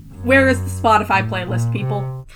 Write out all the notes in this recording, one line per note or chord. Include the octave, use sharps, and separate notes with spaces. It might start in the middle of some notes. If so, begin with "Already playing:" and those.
F#2
A2
A#2
C3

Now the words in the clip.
Where is the Spotify playlist, people?